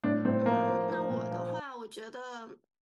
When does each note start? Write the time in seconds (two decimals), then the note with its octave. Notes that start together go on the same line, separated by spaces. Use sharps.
0.04 A2 D4
0.25 A2 C4
0.46 F3 A#3
0.67 F3
0.89 F3
1.10 A#2
1.31 F3